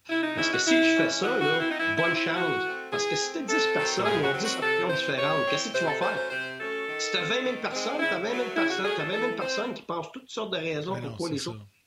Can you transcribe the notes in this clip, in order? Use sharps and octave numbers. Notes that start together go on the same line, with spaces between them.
C3 E4
D#4
E3 G#3 C#4 E4
F#4
C3 E4
E3 G#3 C#4
E3 F#4
F#4
C4
E4
D#4
E3 E4
E4
C4
E4
E3 F#4
A3 C4
E3 G#4
A3 C4
C3 A4
D#3 F#3 C4
C3 G#4
F#4
D#3 F#3 C4
F#4
C3 A4
E3 C4 C5
C3 C#5
E3 C4
C3 C5
A4
F#3 A3 C#4 C5
C5
C3 C5
F#3 A3 C#4 A4
D#3
G#3 C4
D#3
G#3 C4
C#3 E4
F#3 A3
C#3 E4
F#4
F#3 A3 G#4
A4
E3 A4
C4 C5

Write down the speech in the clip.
Parce que si tu fais ça, là, bonne chance. Parce que si tu as 10 personnes, ils ont 10 opinions différentes. Qu'est-ce que tu vas faire? Si tu as 20 000 personnes, tu as 20 000 personnes, as 20 000 personnes qui pensent toutes sortes de raisons ben pourquoi les choses.